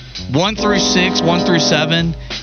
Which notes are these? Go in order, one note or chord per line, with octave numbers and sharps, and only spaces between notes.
G3 G#3 B3 D4 D#4 F4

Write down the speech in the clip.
one through six, one through seven,